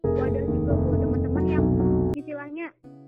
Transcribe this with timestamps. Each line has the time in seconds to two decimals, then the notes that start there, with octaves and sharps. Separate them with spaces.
0.04 F1 G#4 A#4
0.26 F1
0.48 D#2
0.69 F1
0.92 F1
1.14 F1
1.35 F#3
1.58 B1
1.80 F#3